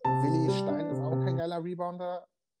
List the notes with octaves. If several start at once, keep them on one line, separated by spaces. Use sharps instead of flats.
C3 A5
C3
G3
D4
C3
C3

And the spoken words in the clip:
Willi Stein ist auch kein geiler Rebounder.